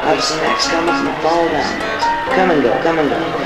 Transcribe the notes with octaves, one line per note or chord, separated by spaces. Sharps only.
D#5
C#6
C#4
C#4
D#3
A3
A#5
C4